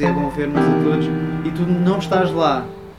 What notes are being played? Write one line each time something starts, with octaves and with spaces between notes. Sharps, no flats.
F3 A5
C3 D#3 E3 B3 D4 E4 G4
G3 A4 F#5